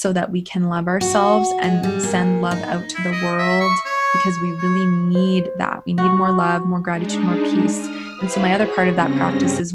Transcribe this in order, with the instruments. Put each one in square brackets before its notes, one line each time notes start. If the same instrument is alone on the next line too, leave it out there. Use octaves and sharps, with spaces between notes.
[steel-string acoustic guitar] F#4
G#3
G3
A#2
D#4
[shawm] E4
D#5
E5
C#6
C#5
C#5
[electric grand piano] C5
[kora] F#4
[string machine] G#3 D4 D#4
D#6 F6
E4 G4 B4 C5 F5 B5
F#4 G#4 C#5
G2 C#3 C4 C#4 A#6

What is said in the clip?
so that we can love ourselves and send love out to the world because we really need that. We need more love, more gratitude, more peace. And so, my other part of that practice is